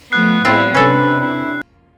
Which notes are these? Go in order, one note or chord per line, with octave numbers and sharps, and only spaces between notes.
F3 A3 B3 F#6 C7
A2 B3 C4 E4 F4
C3 C#4 D4 A4 B4
E4